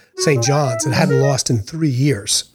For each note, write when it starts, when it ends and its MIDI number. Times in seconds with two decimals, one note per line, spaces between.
0.16 0.28 66
0.33 0.41 46
0.45 0.57 79
0.63 0.77 76
0.81 0.92 63
0.93 1.09 54
1.10 1.18 70
1.22 1.31 75